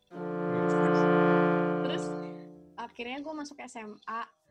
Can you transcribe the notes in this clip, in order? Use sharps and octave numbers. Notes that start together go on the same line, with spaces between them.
D3 F3